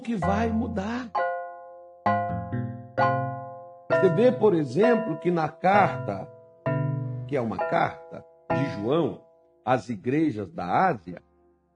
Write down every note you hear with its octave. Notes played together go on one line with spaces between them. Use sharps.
F2 C5 F5 G#5 C6
C5 F5 G#5 C6
G#2 C5 F5 G#5 C6
F2 A2
G#2 B2
A2 C3 C5 F5 G#5 C6
B2 D3 B4 E5 B5
B4 E5 B5
A2 C3 B4 E5 B5
B2 D3 B4 E5 B5
B4 E5 G#5 B5
C3 E3 B4 E5 G#5 B5